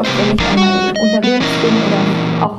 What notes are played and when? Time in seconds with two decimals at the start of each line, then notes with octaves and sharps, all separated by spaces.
0.05 C3 A#3 B3 C5
0.40 E3 F3 D4 F4 A#4
0.57 F#4
0.96 D#5
1.24 B3
1.40 A#2 E3 C#4 E4 A#4 D#5